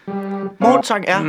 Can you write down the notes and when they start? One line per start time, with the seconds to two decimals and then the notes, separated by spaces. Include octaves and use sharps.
0.08 G3
0.62 C#3 B3 C#5 F5